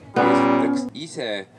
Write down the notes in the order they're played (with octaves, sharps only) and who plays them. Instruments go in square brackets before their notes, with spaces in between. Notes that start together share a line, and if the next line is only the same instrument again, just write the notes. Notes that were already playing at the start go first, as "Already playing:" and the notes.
[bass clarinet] A#2 [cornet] G3 [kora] B3 [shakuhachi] C#4